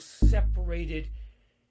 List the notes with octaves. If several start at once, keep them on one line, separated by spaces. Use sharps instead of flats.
G#1